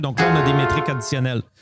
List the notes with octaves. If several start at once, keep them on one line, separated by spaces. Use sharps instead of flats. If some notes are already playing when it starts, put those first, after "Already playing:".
A3 D4 F4 F#4 G#4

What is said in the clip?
Donc là, on a des métriques additionnelles.